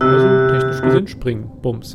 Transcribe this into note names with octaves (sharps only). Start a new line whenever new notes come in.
C3 E6 F#6
C3